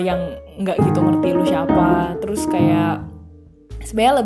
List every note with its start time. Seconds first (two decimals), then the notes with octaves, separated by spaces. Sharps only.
0.11 C#5
0.78 G#2 D#3 G#4
1.01 D#4
1.24 C#4
1.35 D#4
1.47 C#4
1.69 C#2 C#3 E3 D#4
1.91 F#4
2.14 A4
2.37 D#4
2.47 D#4
2.59 G#2 D#3 D#4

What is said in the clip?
yang nggak gitu ngerti lu siapa. Terus kayak sebenarnya